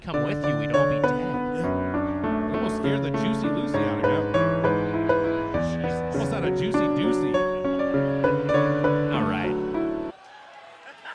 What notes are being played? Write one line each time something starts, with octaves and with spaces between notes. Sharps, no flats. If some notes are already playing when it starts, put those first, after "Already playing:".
D3 D5
D3 D5
D3 C#5
B3 B4
B3
F#2
D4
A3
A3
C#3
A3
D4
G#2 C#5
G#2 B4
E3 C#5
G#2 B4
E4
B4
E4
E2 D5
B3
C#3
F#3
D4
F#3
F#3 C#5
C#4
D5
C#3
D3 B4
D5
D3 C#5
D3 B4
A3
F#3
E4